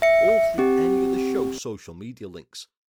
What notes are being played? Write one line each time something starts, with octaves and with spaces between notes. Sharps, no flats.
E5 C#7
C4 G4